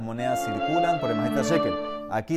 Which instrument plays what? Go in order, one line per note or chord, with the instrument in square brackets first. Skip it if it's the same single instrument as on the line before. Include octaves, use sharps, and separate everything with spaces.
[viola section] D3 F3 C#4 F5
F5
D3 A3 D4 E5
D5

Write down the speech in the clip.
monedas circulan por el Majita Shekel. Aquí